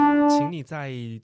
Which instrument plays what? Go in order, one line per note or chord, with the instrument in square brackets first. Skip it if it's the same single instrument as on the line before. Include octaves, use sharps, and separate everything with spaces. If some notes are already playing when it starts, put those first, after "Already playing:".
Already playing: [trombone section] D4